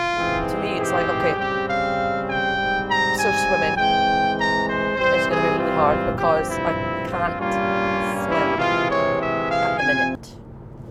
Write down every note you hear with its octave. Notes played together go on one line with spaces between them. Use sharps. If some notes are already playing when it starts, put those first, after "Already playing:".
Already playing: F4
G#2 E3 G#3 C4
G4
C#3 G3 C4 G4
F5
G5
G#2 G3 C4
A#5
G#5
E3 G#3 C4 G5
A#5
C5
C3 E3 G3 C4 C5
G#4
F4
G2 F3 C4 G4
E4
F4
G2 G3 A#3 C#4 F4
E4
C3 E3 G#3 F4
C#5
E5
F5
C3 F3 C4 G#5